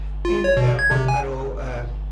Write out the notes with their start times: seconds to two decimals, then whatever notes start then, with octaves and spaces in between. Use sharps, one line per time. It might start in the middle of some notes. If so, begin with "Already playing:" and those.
0.25 F4
0.44 C#5
0.57 B2
0.79 G#6
0.91 C3
1.08 G#5